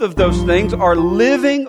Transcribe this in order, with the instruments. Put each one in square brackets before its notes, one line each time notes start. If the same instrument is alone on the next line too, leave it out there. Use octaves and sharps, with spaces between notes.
[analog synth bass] B1 [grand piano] G2 F3 G7
[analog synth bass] F4 [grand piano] G5